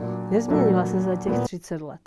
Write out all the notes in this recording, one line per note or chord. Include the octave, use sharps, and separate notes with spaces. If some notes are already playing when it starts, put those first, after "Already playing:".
Already playing: A#2 F#3 A3 D4
A#2 F#3 A3 D4
A#2 G3 B3